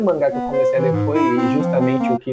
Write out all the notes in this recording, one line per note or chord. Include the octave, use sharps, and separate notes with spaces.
B3
C5
E3
G#2
E4
C4
F3
C4
A#3